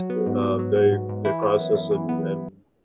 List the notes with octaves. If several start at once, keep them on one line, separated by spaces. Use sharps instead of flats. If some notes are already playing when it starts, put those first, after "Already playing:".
Already playing: F#3 F#4
B3
G#2
G#2
F#3
B3
G#2
G#2
E3 E4
B3
F#2
F#2
E3
B3